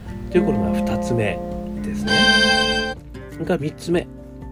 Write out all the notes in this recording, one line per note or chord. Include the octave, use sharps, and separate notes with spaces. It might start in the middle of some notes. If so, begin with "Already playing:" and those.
F3 G#3
A3 C5 G5 G6